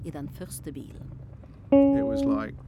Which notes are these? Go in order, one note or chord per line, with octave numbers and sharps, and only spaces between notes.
C#4